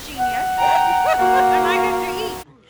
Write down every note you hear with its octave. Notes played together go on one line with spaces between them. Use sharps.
F#5
G5 A#5
A#3 F#4